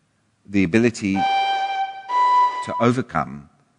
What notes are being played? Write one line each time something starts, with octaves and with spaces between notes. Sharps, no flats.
G5
B5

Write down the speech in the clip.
the ability to overcome